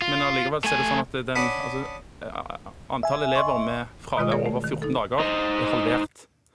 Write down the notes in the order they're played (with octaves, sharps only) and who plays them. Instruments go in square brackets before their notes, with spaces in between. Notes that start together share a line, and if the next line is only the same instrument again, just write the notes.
[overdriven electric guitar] F4
A3 G#5
[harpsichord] C#4 D4 D#5 F#5 B5
[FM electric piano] E5 G#5
[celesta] D#5 C6 C#6
[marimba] B2 D#3 G#3 F4 D#5 D#6
G#4 A#4 C#5 D5
A3
D#3
D#4 A4
[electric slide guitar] D#4 C5 D#5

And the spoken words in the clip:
Men allikevel er det sånn at den, altså, antall elever med fravær over 14 dager er halvert.